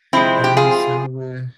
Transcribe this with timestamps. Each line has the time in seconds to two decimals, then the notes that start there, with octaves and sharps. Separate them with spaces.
0.13 C3 F3 G#3 C4 E4
0.44 G4
0.57 F4 G#4